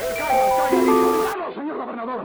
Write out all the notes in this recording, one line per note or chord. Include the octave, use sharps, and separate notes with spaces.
E5
D7
C5 G5
B5
C4 F4 F#4 G#4
A4 A5 D6